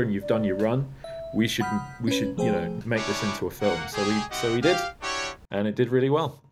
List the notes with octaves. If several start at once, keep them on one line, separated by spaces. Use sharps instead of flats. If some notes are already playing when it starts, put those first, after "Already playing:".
D5
E5
F#5 B5 D#6 F6 G6 B6
C#4 B4
F3 A3 G#4 C5 G5
G3 C#4 D4 E4 C#5 D6
A#3 F#5
G#3 A3 G4 G#4
C4 E4 F#4 G4 D#5 F#5
G4 F5
D4 E4 F#4 G4 C#5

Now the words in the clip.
and you've done your run. We should we should you know make this into a film." So we so we did, and it did really well.